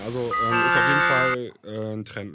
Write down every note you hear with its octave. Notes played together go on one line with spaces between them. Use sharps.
D#6 B6
F3 D6 E7
F#6 G6 A#6
F#6 C7 C#7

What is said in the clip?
Also ähm, ist auf jeden Fall äh, ein Trend.